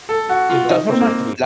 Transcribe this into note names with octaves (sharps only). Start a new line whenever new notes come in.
A4
F#4
F4
D#4
C4
A#3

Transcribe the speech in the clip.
de todas pues, formas,